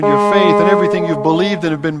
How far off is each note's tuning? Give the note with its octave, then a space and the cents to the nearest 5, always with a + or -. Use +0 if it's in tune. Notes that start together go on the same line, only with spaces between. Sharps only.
G#3 -15
G#3 +30